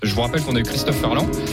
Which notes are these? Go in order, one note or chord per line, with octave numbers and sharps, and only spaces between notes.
F#4
E4
C#3 D#4
G#3
B3 C#4
D#4
D#2 E4
C#3
G#3